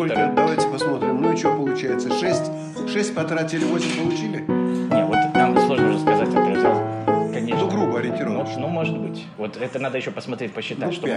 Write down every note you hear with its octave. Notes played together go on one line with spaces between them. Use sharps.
G#3 B3 F#5
G#4
D#3 G#4
B4
G#3 B3 A4
A4
D#3 G#4
F#4
G#3 B3 F#4
G#4
E5
D#3 D#5
G#3 B3
D#3
F#3 B3
D#3
F#3 B3
D#3 E5
F#5
F#3 B3 F#5
G#4
D#3 F#4
G#4
F#3 B3
G#4
F#4
A2 G#4
E3 A3 G#4
A2 A4
A4
E3 A3
E5
A2
E3 A3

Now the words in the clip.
Ну и сколько, давайте посмотрим, ну и что получается, 6, 6 потратили, 8 получили? Не, вот там сложно уже сказать, это я взял Конечно. Ну, грубо ориентировочно. Ну, ну, может быть. Вот это надо еще посмотреть, посчитать, ну, что 5.